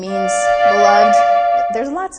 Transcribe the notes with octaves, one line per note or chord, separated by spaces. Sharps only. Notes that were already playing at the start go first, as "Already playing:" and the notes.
D5 F5